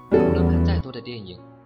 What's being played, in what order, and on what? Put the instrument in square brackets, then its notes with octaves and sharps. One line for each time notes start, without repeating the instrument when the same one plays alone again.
[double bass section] E2 [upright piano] G3 C#4 F#4 A4